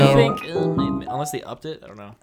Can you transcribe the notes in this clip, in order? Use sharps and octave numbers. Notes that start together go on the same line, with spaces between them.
G#3 D4 E4 C5
D#6
D#7
E3 D#4 G4
C2 F#2 C#3 C6 D#6
F#5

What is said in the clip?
mean, I think uh, may- unless they upped it, I don't know.